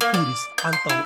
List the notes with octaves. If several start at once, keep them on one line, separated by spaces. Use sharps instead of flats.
A#3
D5
G6
C6
E4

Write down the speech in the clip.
kuris antaŭ